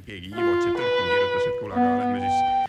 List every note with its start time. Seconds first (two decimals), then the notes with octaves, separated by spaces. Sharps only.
0.34 F4
0.78 B4
1.73 B3
2.18 G5